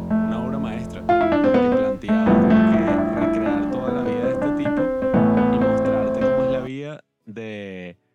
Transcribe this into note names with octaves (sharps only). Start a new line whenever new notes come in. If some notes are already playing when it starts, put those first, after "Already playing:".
Already playing: F1 F2
A3
F4
E4
D4
C4
B3
C4
A3
A1 G2 F3 A3 B3
A3
E4
D4
E4
D4
E4
D4
C4
B3
B3
C4
C4
D4
D4
C4
C4
A1 A2 E3 A3 B3
B3
C4
C4
C4